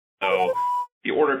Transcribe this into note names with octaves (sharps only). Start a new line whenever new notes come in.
A5
B4
F#5
C5
B5